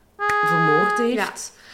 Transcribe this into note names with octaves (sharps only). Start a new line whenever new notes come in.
G#4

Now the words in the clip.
vermoord heeft.